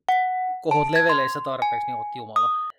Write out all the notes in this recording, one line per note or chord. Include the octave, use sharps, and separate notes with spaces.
F#5
A5
G#6
C6
G#5
D#6